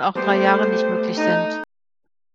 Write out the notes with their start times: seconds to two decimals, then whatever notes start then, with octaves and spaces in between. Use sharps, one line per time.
0.15 G3 A3 B3 G4 C5
1.18 D#4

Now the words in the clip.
auch drei Jahre nicht möglich sind.